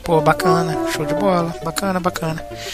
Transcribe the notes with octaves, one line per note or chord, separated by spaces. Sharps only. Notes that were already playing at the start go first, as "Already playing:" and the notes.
D4
F#4
E4
D4